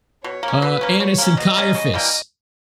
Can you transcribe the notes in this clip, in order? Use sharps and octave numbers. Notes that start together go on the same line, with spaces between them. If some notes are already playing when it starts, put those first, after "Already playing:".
B2 C#5
A#3
C#4
B2 B4
A#3 C#4
B2 C#5
A#3 C#4
B2 D#5
A#3 C#4
C#3
E3 G3 A#3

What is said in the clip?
uh, Annas and Caiaphas,